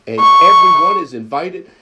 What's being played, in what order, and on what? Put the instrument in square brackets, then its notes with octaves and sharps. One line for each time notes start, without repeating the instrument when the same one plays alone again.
[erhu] C#6